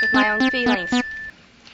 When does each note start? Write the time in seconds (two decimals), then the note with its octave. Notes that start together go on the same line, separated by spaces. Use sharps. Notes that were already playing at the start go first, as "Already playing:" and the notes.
Already playing: A6
0.14 C4
0.40 C4
0.66 B3
0.92 B3